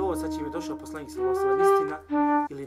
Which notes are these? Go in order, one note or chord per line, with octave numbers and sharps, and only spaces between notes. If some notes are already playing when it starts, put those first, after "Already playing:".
Already playing: D#4
F#4
G4
G4
D4